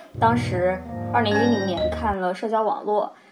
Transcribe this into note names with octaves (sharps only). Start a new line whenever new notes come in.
E2 G#2 B2
G#2 D3 F3 A#3
G3 C#4 G#5 A#6
D#2 D#5